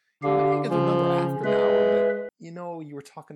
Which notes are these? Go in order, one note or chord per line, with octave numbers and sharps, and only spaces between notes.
D3 G4 F5
C#3 F3 C#4
G#3 B4 E5